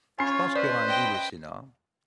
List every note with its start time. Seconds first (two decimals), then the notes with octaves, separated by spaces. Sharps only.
0.19 C#4 F4 C#5 G#5
0.56 B4 C5 D5
0.87 D#5 G5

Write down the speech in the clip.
Je pense qu'il y aura un deal au Sénat.